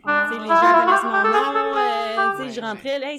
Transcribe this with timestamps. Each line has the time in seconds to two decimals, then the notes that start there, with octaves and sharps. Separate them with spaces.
0.08 D4
0.49 E4
0.61 F4
0.74 E4
0.87 F#4
0.91 G4
1.13 G4
1.24 A4
1.33 G#4
1.55 A4
1.75 G#4
2.17 G4